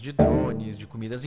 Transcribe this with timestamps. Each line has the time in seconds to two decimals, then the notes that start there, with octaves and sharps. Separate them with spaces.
0.19 D#2 A#2 D3 D#3 G3 A3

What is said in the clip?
de drones, de comidas